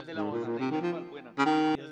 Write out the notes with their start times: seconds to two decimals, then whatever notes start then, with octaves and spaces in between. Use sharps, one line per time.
0.16 G#2
0.31 A#2
0.45 A#2
0.59 C3
0.71 D#3
0.81 F3
1.38 C#3
1.46 D#3